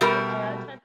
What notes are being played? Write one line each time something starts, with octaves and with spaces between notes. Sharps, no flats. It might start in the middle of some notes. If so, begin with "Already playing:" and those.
B2 G3 A3 G4 A#4